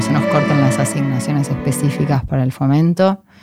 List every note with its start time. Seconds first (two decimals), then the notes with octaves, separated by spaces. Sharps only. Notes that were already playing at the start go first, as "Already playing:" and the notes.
Already playing: A2 F#3 A3 C#4 E4
0.19 D5
1.44 D3 F#3 B3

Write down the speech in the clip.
se nos corten las asignaciones específicas para el fomento.